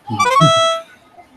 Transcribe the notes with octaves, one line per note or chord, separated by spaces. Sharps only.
D6
B4
C5
C#6
E5